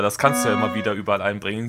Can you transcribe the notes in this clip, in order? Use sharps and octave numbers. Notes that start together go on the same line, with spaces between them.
B3 C#5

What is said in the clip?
Das kannst du ja immer wieder überall einbringen.